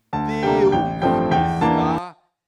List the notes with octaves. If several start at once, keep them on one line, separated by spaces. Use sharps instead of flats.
D2 A5
C3 G3 A#3 D4 G5
A1 G5
G2 F3 A3 C4 G5
E2 G5
E3 A#3 D4 A5